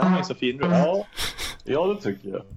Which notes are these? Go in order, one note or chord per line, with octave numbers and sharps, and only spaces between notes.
F#3
F3